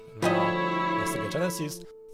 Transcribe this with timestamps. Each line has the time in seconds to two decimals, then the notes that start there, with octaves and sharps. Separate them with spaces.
0.22 D2 F3 G3 E4 C#5 D#5 B5